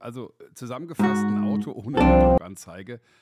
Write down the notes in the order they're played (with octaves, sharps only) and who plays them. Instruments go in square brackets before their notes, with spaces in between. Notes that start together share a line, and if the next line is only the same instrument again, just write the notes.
[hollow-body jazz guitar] G#2 F#4
[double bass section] C2 F3 C4 [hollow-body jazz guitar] D4 A4